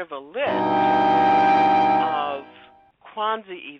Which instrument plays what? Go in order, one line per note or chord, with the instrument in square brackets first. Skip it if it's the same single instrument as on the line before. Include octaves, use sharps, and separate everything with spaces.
[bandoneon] G2 B2 D#4 [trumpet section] E4 G5